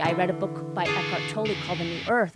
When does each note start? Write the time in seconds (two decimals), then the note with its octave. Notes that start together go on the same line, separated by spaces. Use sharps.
0.05 D3 E3
0.86 D4 F4 F#4 G#4
1.46 F2 C#3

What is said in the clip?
I read a book by Eckhart Tolle called The New Earth.